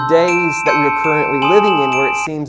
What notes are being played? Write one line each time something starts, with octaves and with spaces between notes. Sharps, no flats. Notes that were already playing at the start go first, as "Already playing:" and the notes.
Already playing: A5 C6 E6 G6
D7 E7
A5 C6 E6 G6 C#7 D#7
D7 E7
G#5 C6 D#6 E7 F#7
E7 F#7
D7 E7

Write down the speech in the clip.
days that we are currently living in, where it seems